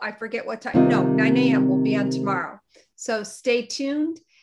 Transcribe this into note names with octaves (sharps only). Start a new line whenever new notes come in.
C3 D#3 G3 C4 F4 D#5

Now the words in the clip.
I forget what time. No, 9 a.m. will be on tomorrow. So stay tuned.